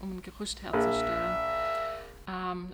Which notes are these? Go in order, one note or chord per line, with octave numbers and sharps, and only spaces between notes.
A#1 E5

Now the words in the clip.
um ein Gerüst herzustellen. Ähm,